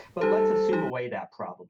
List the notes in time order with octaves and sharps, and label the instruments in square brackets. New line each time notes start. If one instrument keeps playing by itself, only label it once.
[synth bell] G3 D#4 G4 C5 [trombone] A4
[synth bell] G3 D#4 G4